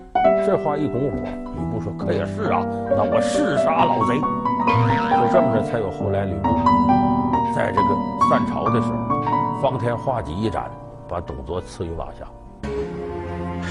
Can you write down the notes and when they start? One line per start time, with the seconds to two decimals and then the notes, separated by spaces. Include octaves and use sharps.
0.15 F#5
0.24 G3 E5
0.69 D4
1.13 B3
1.58 E3
2.02 G2
2.46 A#3
2.90 C#4 C#5
3.12 D5
3.34 G4 D5
3.57 E5
3.79 B2 A#5
4.01 C#6
4.23 B3 C#6
4.45 B5
4.60 A#5
4.67 A#3 B5
4.90 A#5
5.11 A#3 G5
5.34 E5
5.56 D3
6.00 G2
6.44 E2 A#5
6.66 B5
6.89 B2 G5
7.33 A#3 A#5
7.77 C#4 B5
8.21 A#2 C#6
8.65 A#2 D6
9.10 D3 C#6
9.27 A#5
9.32 B5